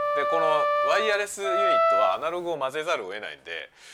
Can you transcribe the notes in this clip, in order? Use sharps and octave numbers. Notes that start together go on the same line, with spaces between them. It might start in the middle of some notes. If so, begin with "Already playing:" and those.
Already playing: D5
E5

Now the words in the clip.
でこのワイヤレスユニットはアナログを混ぜざるを得ないんで